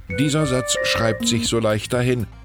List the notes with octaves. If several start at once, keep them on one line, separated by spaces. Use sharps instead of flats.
B4 C#7
D5
C5 A#6
A#3